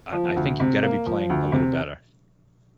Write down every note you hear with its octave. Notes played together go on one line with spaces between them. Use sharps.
F3
D2
C3
A#3
F3
D2
C3